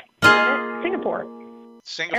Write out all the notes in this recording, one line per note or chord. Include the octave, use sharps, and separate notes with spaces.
A#3 F4 G#4 D#5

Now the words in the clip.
darn it, Singapore. Singapore.